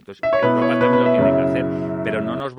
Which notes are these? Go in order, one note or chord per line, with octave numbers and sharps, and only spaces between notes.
E5
C#5
B2 B3 E4 B4
C#5
B2 B3 E4 B4
B4
E5
F#2 C#3 F#3 E4